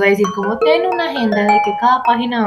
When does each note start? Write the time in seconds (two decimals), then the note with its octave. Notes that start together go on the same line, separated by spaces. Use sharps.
0.24 C#6
0.43 C5
0.61 A#4
0.92 A#5
1.16 C#5
1.32 D#5
1.49 G#5
1.64 C6
2.05 A#5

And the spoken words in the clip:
a decir como ten una agenda en la que cada página